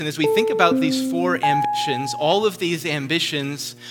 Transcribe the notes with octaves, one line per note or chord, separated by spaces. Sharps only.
A4
C4
G#5